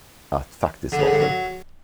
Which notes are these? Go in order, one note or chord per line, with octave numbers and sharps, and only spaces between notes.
D3
C#3
D3
G2
F#3